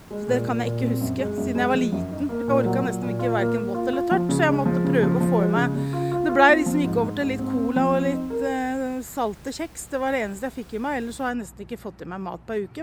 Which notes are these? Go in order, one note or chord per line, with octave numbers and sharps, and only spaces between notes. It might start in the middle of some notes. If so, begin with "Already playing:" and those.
G#3
A#2
A#2
A#2
C4
F#2
G#3
F#2
G#3
F3
F#2
D#4
A#3
A#2
F#3
A#2
A#2
F4
A#3
A#3
F4
F4
F3
C#3
G#3
F3
C#3
F3
F3
G#3
C#3
C#3
F4
F4
F4
C4
F3
G#2
G#2
G#2
C4
C4
F3
C4
D#4
A#4